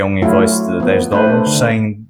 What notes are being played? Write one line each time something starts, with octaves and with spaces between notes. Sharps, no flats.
F#3 A3 E4 F4
F3 B3
A3 D4 B4 C5
D3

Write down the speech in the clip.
é um invoice de 10 dólares, saem